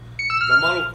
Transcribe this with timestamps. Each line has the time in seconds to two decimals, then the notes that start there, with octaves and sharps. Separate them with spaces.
0.19 C#7
0.30 E6
0.41 F6
0.52 F6